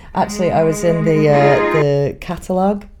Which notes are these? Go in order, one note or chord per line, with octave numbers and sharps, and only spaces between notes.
G#3
D#4 F4 G#4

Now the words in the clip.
Actually, I was in the uh, the catalogue